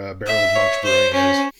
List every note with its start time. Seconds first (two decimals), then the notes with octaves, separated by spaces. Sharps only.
0.26 E5
0.56 C#5
0.85 C5
1.13 C#4